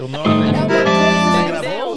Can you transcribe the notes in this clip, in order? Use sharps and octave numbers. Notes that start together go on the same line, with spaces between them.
A2 D#3 G3 A3 C5 D#6
D3 B3
G3 E4 A#4 C5
F2 G#3 D5 E5 A5
F4